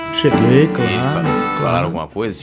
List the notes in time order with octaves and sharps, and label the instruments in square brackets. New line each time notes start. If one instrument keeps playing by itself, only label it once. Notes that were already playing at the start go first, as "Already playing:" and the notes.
Already playing: [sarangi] E4
[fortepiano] F#2 D3 A3 D4 G4
[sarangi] F#4
[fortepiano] D3 G3 B3 [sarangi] A4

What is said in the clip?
Cheguei, Eles claro, falaram, claro. falaram alguma coisa?